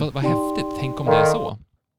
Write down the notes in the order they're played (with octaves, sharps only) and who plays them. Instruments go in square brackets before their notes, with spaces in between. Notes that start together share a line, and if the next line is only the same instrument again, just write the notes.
[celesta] D#4 G4 D5 G5 C6
[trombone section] D#3 [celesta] A4 D5 F5 C6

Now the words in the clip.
vad, vad mm. häftigt, tänk om det är så.